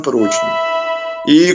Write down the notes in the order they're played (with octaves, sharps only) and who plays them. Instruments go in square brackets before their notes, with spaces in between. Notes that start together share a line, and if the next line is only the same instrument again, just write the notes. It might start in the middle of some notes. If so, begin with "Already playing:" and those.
[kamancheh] E5 B5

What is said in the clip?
прочно. И